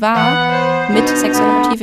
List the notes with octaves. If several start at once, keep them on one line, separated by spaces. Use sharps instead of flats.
E3 B3 F#5
C5
B2 D4 D#4
A3 B3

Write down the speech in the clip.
war, mit sexuellen Motiven.